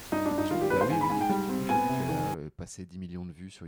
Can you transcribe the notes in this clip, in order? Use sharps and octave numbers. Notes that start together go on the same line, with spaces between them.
G2 D#4
D4
G2
D#4
D#3 F4
G4
B3 B4
C5
G#2 G#5
B5
G#2 G#5
G5
G3
C4
B3 G#5
C3
D#3